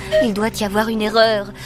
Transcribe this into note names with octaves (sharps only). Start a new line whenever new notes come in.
D#5